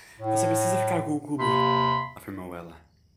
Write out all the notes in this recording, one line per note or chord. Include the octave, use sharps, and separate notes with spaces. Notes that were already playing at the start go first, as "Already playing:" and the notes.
A2
D#2 C3 A#3 B5 C6